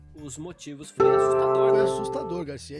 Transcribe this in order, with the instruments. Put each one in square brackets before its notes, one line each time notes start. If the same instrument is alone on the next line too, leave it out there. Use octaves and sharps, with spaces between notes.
[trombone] C3 [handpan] G4 [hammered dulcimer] A4